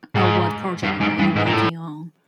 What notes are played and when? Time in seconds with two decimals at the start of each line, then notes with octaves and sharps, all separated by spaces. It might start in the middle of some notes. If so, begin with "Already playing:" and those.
0.15 G#2
0.84 G2
1.01 G#2
1.19 G2
1.36 G#2
1.46 A#2
1.53 A2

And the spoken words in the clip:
Uh, what project are you working on?